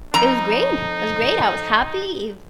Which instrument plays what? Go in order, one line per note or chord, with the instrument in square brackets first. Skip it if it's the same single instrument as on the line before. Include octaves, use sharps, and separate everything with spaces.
[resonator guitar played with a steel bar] F2 A#5 [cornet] D#4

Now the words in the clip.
it was great. It was great. I was happy.